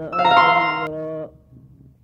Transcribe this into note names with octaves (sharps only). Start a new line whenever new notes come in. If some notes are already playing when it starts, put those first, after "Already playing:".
E6
F5
A#5
F5
C6